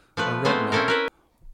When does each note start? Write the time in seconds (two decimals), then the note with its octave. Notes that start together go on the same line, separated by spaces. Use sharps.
0.17 F3 A3 B4
0.45 G#3 A3 B3 C4 F4 C5
0.72 C4 C#4 E4 A4 A#4
0.88 A#4 B4 E5